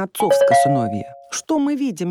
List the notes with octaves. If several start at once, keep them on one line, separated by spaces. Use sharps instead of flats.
G#5
C#5
C#5
F5